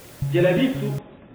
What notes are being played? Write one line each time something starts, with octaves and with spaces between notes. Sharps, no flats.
C#3
E3
C#4
C#3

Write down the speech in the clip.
jalaabiibtu